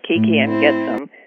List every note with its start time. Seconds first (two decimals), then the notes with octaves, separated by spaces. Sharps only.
0.15 A2 A3
0.45 C4 E4